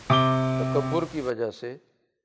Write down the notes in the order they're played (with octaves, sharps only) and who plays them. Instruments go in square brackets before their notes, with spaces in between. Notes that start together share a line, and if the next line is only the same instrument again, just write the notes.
[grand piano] C3 D6 G7